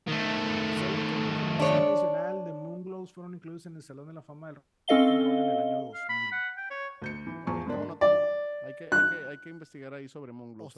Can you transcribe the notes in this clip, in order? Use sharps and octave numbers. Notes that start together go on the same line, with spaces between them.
D#3 A3
D4 C#5
C4 C#4 A4 D#5 F5 G7
F5
B5
F#5
G5
C#5
D2 G6 C#7
E3
E2 F3 G#5 C#6
G#2 D3 A#3 D4
D5
F#6